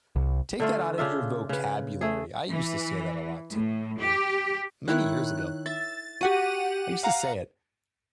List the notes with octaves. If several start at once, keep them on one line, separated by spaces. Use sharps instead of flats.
C2
D3 A3 F4
C#3 D4 F4 E5
C#3 B4
A3 G#4
E3
A2
G4
D#3 E4 C#5 F#6
E5 A6
F#4 G4 F#5 D#7
F5 F#5 A#5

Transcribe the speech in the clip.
Take that out of your vocabulary. I used to say that a lot too, many years ago. I used to say it.